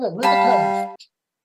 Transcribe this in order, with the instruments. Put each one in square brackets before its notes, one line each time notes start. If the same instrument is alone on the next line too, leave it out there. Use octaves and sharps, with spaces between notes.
[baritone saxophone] G3 [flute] F5 [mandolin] A5 B5